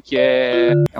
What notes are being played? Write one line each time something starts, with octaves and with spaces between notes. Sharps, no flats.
D5
F4
D3